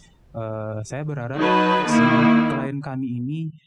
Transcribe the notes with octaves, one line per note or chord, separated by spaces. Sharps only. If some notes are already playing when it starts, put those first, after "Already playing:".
F#3 D#4 B4 A5
D#3 A#3 E4